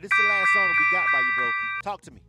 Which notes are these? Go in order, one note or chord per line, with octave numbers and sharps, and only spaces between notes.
D6 G6 B6 D7
D6 G6 B6 D7
D6 G6 B6 D7
D6 G6 B6
D6 G6 B6